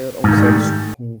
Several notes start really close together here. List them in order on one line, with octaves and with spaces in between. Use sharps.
G#2 D#3 A#3 G3 A3